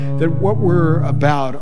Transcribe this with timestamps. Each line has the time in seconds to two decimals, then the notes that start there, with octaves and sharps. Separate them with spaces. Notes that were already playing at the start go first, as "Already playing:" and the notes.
Already playing: C#3
0.22 A2
0.54 D3
0.86 A#2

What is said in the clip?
that what we're about